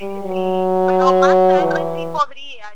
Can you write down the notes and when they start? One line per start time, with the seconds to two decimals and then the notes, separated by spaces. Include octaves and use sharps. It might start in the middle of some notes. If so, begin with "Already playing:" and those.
Already playing: G3
0.24 F#3
1.60 E3